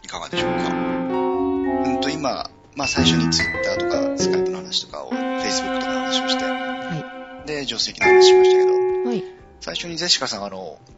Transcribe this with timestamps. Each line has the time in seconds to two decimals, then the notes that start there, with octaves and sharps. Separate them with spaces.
0.33 B1 F3 C4
1.10 F#4 A#5
1.33 E2 C#4 F5
1.64 C4 E5 G#5 A#6
2.83 E7
2.97 E2
3.40 B6
3.54 C5
3.76 F4
3.93 C#4
4.20 F#3
5.11 C4 F#5
8.01 F#4 G#5 A6 C7 D7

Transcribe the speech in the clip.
いかがでしょうか。うんと、今、まあ最初に Twitter とか Skype の話とかを Facebook とかの話をして、はい。で、浄水器の話しましたけど、はい。最初にゼシカさん、あの、